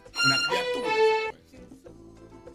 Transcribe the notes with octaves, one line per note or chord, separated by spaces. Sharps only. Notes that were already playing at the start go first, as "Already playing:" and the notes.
F6
B4
A4